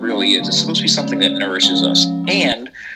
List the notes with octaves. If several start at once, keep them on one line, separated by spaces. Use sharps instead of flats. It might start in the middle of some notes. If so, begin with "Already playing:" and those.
Already playing: G#3 B3 D4
F5
D3 F#3 A3
G#3 C#4 D5
F3 G#3 C#4 F5
F#3 A3 C#4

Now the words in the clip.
really is. It's supposed to be something that nourishes us, and